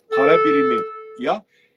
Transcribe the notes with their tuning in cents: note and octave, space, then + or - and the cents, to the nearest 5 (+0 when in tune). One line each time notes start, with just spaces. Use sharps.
A4 -10